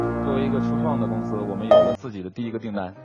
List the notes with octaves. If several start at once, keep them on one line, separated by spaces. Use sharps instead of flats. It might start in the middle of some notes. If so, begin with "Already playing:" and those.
Already playing: A#1 A#2
D#5